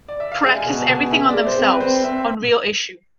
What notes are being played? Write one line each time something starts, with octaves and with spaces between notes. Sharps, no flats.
D5
E5
F5
G#3 G#5
G#5
B2
A5
B2
G#5
G#3 E5
D5
G#3
C5
C4
B4
C4 C5
C4 E5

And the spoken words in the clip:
practice everything on themselves on real issue.